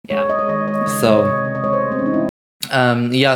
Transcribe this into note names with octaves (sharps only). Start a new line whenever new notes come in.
G#3 C#5
G#3 D#5
C#5
D#3 D#5
G#3 C#5
C#3 D#5
C3 C#5
C#5
C3 D#5
C#3 D#5
D#5
G#3 C#5
C5
A3
C4
C#4
E3 D#4
E4